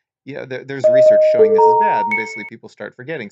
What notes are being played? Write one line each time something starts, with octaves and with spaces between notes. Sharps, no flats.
D#5
D#5
A4
A#5
C#7